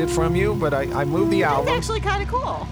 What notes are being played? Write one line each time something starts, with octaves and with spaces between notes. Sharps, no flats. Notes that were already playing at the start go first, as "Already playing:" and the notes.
Already playing: F4
F4
E4
A4
B4